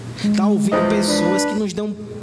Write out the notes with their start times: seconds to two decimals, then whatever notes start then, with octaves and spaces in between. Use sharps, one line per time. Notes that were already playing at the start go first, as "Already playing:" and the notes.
0.24 G#3
0.72 E2 F3 D#5
1.08 D4 B4